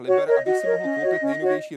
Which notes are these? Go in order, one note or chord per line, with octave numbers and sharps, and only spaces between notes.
F#4 C#5
A#4 C#5 D#5
F#4 D#5
A#4 C#5
C#4
F#4 C#5
C#4
F#4 C#5